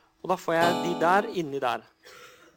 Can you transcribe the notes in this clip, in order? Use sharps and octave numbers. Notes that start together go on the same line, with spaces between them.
G#3 B3 D4 E4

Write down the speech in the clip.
og da får jeg de der inni der.